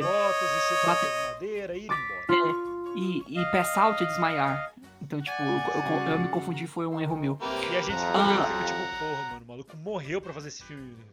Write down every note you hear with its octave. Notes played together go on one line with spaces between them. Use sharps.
C#5 D#5
D6 A6 B6
F4
D#5 F5
D5 F#5 G#5
C#3 G3 F#4
D#3
C3 A#3 G4 B4
F2 F#5 A#5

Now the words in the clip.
as botas, vestir o paletó de madeira, ir embora. e, e pass out é desmaiar. Então, tipo, eu, eu- eu me confundi, foi um erro meu. E a gente ficou Ah. vendo o filme tipo, porra, mano, o maluco morreu pra fazer esse filme.